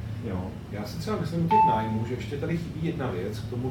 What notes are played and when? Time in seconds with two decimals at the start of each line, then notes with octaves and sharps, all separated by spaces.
1.51 A5